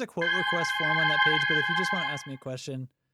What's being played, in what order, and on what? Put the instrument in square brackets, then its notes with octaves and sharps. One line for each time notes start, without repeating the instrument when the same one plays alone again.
[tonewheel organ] G#5 C6 G6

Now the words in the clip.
a quote request form on that page, but if you just want to ask me a question,